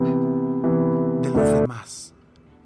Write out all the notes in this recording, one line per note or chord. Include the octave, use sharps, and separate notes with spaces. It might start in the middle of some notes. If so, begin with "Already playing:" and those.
Already playing: C3 E3 B3
C3 E3 B3
D2 D3 A3 D4